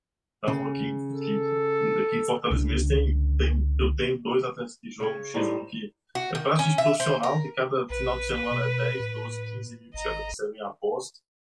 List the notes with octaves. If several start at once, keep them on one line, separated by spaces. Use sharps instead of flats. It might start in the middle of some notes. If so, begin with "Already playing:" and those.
C#3
A4
C#2 D3
C#3 C#5
A2 G3 D#4 C5
F#4
D#3
C#4
E5
C5
A#4
A#1 B4
B2
A2
G#1 D#5 A#5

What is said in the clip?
Então, aqui, aqui, aqui em Fortaleza mesmo, tem, tem, eu tenho dois atletas que jogam X1 que é praticamente profissional, que cada final de semana é 10, 12, 15 mil que cada recebem a aposta.